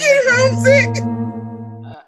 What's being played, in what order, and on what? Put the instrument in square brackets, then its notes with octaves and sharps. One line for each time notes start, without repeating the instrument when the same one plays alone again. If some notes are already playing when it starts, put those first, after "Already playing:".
[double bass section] A2 A#3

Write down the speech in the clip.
never. homesick. Uh,